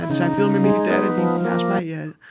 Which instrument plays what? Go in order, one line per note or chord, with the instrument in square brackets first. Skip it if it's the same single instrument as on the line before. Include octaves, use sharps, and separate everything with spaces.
[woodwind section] E4
[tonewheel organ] C#3 [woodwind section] D#4
[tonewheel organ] C#3
G#3
B3
F3
A#3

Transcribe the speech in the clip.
er zijn veel meer militairen die naast mij